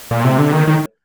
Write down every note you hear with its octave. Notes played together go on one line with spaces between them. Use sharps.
A#2
C3
D3
D#3
D#3